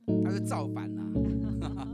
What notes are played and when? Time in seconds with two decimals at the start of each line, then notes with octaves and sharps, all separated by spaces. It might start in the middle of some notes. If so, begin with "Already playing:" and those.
0.08 A2 F#3 A3 D#4
1.15 C2 A#2 F#3 A3 C#4